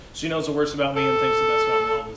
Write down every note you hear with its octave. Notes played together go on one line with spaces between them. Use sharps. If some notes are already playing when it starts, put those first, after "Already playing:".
A4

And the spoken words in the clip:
She knows the worst about me and thinks the best about me all at the